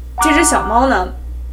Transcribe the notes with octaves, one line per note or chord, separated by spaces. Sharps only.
F#5 A#5 D6 F#6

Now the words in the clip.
这只小猫呢